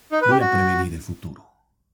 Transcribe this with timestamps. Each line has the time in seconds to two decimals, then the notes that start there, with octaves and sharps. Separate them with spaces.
0.12 D#4
0.21 B4
0.31 G4
0.40 F#4